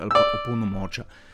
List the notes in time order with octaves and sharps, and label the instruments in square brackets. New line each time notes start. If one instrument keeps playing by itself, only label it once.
[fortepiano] D5 E6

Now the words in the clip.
ali pa opolnomoča.